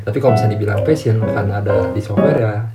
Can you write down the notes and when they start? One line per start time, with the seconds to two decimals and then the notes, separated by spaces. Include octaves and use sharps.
0.27 C#3 E3 G3 C4 E5 F#5
0.75 F2 C5 D5
1.22 C#3 E3 G3 C4 B4 C#5
1.69 F2 A#4 C5
2.17 C#3 E3 G3 C4 C#5 D#5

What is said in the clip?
Tapi kalau misalnya dibilang passion karena ada di software ya